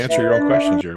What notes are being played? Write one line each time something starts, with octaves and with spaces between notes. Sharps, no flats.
B4 E5
D5
D4
E5
D4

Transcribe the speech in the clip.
Answer your own questions, Jarrod.